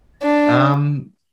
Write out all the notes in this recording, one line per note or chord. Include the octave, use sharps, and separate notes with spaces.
D4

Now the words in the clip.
Um,